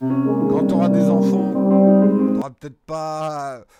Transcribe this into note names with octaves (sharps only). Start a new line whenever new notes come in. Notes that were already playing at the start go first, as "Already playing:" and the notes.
Already playing: C3
C#4
G#3 A#3
D#3
C3 G3
C3
D#3
A#3
C4
D#4
G3 C4
C4
D#4
G#3
C4